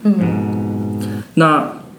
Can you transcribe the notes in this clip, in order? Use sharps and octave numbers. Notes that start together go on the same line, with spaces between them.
F2 G#2 B2